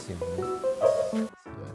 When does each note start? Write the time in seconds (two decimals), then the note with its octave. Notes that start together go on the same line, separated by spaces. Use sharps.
0.22 B4
0.38 F#4 E6
0.64 C5
0.81 A#4 C5 C#5 D#5 E5
1.13 A3